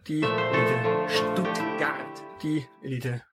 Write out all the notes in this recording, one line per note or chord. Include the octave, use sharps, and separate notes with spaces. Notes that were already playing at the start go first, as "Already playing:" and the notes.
A#2 F3 A3 E5
C5
A#2 F3 A3 A4
D3 F3 A3
D3 F3 A3
D3 A3 G4
E4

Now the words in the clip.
Die Elite. Stuttgart. Die Elite.